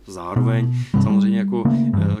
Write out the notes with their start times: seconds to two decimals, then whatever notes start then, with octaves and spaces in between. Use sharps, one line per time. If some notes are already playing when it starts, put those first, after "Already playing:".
0.36 B2
0.94 G2 C3 G3
1.10 G3
1.65 C#3 A3 A#3
1.93 G2 E3